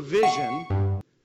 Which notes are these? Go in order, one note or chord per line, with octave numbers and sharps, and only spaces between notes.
F#5 C#6
G2